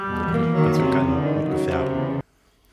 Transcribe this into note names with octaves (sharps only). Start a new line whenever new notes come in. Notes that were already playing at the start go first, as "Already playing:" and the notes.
Already playing: G3
B2
E3
A#3
D#3 F#3
C3
C#3
E2
D3
D#3
C#3 F#3
C3
E2